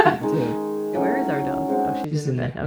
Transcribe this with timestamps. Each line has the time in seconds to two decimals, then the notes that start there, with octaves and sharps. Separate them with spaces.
0.21 D#3 G#3 D#4
0.95 A2 F#3 C#4
1.68 G#3 C4 F#4